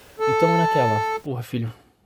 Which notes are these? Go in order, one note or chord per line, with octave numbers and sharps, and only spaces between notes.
A4